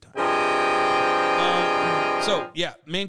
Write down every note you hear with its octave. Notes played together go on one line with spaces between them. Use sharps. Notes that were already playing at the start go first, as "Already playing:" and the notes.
G2 C3 F3 G#4 D#5 G5